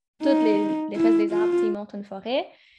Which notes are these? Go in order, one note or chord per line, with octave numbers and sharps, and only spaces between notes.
D#4
E4
F4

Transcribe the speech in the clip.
tous les, restes des arbres, il montre une forêt.